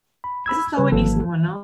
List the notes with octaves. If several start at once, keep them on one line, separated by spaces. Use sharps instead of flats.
B5
B5 E6 G#6
C#3 G3 B4
G#1 E3 F#3 A#3 A4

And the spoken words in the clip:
Eso está buenísimo, ¿no?